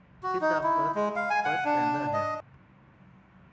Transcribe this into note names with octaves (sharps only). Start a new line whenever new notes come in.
F#4
D#4
E4
G#3
F5
G#5
F#5
D4
D#5